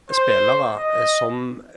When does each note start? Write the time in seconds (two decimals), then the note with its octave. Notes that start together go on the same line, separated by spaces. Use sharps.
0.10 C5
0.77 D#5